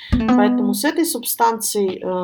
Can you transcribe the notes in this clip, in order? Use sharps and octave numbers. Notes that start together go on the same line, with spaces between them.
B3
A3
B3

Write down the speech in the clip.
Поэтому с этой субстанцией